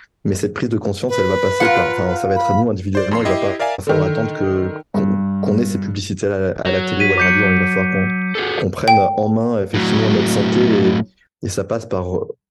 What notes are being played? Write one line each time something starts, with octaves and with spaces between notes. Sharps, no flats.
B4
F4 A#4 F#5
B5
C5 D5
F2 C6 C7
E4 G4 D#5
A#4 D5 E5 F5 G#5
D3 D#3
G2
F#3
B6 D#7
D6 G6 C#7
F#4 G#4 A4
G5
A2 F#3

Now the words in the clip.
Mais cette prise de conscience, elle va passer par, enfin, ça va être nous individuellement. Il va pas falloir attendre que qu'on ait ces publicités à la, télé ou à la radio. Hein. Il va falloir qu'on qu'on prenne en main effectivement notre santé et, et ça passe par